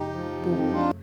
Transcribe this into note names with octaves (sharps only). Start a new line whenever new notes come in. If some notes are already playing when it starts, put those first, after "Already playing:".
Already playing: D#4 G4
F3
F2
G4
D4 F4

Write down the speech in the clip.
：“不，